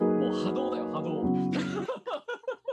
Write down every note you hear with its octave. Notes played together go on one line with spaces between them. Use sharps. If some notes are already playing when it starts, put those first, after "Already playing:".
Already playing: F#3 A#3 D#4 G#4 B4
C#3 F#3 B3 E4